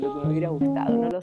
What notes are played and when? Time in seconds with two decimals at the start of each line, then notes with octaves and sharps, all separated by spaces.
0.02 G#4
0.24 D#3
0.61 C#4
0.89 A#3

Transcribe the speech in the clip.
lo que me hubiera gustado, no lo